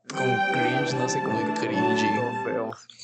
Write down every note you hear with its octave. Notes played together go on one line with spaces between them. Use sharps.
G3 C4 G5
E3 B3 D4
G3 C4 A5
E3 A3 D4
D3 F#3 A3 D4 A5
G3 C4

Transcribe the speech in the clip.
con cringe, no sé, como que cringy. todo feo.